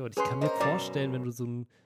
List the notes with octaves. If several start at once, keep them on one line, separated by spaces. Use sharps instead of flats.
C#4 G#4 B4 C6
A#3 A#4 C5 D#5
F#2 B2 D5